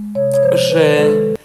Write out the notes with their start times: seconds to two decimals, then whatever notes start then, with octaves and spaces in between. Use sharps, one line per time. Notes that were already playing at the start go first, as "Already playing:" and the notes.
Already playing: G#3
0.15 C3 C#5
0.34 C#5
0.42 F3 C5
0.70 D#3 B4
0.97 G#3 A4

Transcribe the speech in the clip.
že